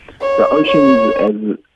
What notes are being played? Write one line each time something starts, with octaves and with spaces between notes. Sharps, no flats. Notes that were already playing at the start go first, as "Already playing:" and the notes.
C#5
C#5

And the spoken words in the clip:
the ocean is as